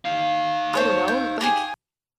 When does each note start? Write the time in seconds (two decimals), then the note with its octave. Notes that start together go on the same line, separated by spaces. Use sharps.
0.05 D#4 F5
0.73 C5 C#5 A5
1.08 G6
1.41 G4 G#4 G#5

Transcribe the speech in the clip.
I don't know, like